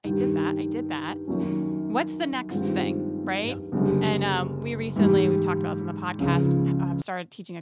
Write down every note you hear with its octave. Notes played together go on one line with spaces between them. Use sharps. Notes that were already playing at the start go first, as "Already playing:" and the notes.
G2 D#3 G3
F#2 D#3 F#3 A#3 C#4
G2 D#3 G#3 C4 F4
F#1 F#2 D3 G3
G#2 E3 G3
C#2 C#3 F3